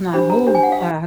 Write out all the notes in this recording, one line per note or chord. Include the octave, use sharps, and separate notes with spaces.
D4 G4 C5 B5
A#5
D4 G4 C5
G#5
F#5
F5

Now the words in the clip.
na rua, ah,